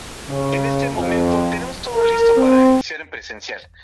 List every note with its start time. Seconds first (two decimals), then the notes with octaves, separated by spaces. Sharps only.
0.29 C#3
0.93 F2
1.95 A#4
2.36 C4